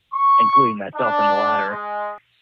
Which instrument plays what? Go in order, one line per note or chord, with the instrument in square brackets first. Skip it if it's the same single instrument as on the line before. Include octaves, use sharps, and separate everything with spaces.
[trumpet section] C#6
D4
G#3